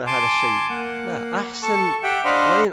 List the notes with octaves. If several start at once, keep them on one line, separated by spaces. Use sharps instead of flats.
G#5 A5 C6 D6
A#3 F#5
A4 A5 C#6
G4 E5 F#5 G5
D4 C5 D#5 F5 F#5 B5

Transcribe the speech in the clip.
هذا الشيء. لا أحسن وإن